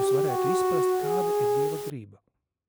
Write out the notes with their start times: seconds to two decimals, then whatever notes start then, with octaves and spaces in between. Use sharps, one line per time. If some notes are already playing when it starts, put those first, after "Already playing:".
Already playing: G4
0.29 F#4
1.02 G#4